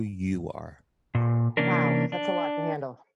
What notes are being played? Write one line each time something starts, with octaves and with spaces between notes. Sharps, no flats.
A#2
C3 E3 A#3 C#4 D4 A#4
D4